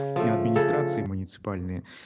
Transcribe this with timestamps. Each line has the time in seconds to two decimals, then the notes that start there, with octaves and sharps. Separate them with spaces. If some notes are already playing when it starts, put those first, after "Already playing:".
Already playing: C#3
0.16 F3 A3
0.56 C#3 A4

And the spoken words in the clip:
администрации муниципальные, э,